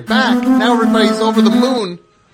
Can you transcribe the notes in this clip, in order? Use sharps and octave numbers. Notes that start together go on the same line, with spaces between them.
A3
B3
C4
B3
A3
A3
B3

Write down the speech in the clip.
back. Now everybody's over the moon.